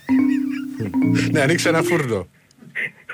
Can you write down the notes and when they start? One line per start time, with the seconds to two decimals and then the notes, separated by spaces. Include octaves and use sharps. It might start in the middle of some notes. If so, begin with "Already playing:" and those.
0.09 C4
0.19 D4
0.94 C4
1.02 A#2 F3 D4
1.65 D#4
1.79 F4